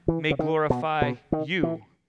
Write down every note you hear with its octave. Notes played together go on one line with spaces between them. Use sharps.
E3
C#3
D#3
B2
B2
D#3
E3